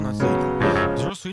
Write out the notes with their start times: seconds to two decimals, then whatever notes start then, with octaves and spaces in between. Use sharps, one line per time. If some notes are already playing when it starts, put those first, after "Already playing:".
Already playing: G#2
0.20 C#3 F#3 B3
0.60 G2 C#3 F3 G#3 C#4
0.75 F#2